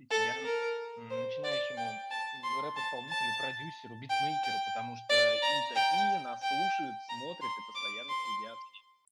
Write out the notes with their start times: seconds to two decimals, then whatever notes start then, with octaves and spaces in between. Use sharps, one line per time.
0.11 A4
0.45 A#4
1.10 C5
1.44 D5
1.77 G5
2.11 A5
2.43 C6
2.76 A5
3.09 A5
4.10 G5
4.43 G5
5.10 D5
5.43 A#5
5.76 G5
6.42 G5
7.09 A#5
7.42 C6
7.75 D6
8.09 C6